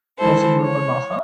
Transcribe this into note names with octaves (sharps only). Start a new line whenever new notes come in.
E3 G#3 E4 A4 C5
C#5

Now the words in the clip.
große Volumen machen,